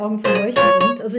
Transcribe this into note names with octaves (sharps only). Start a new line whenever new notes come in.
A#2 F3 G#3 C5
D#5
A#2 F3 C#5
C#5